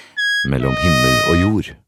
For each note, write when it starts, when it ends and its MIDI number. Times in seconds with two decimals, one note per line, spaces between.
0.18 0.45 92
0.62 1.50 75